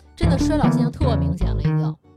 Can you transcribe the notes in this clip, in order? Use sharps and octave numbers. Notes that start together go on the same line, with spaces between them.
C2 G2 E3 F3
D#1 D4
D3 E3 A#3 B3
E2 C#3
G#1
D#3